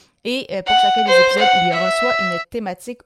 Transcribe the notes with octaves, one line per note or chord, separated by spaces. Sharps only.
F#5
C5
F#5
E5